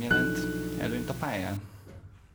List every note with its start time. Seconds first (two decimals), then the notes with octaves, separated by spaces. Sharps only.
0.11 B1 F3 F#3 D4 D#4 A4 F#6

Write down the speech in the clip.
jelent előnyt a pályán?